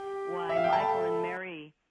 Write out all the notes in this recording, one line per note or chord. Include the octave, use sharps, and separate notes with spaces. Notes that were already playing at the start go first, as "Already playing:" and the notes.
Already playing: G4 G5
E5
F5
G5
A5
A4 B5